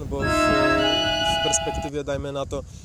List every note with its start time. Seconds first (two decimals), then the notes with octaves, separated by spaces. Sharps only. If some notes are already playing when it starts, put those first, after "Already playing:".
0.22 D#4 F4 E5 F5 E6 G#6
0.82 G#5 F#6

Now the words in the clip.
No bo w, w perspektywie, dajmy na to,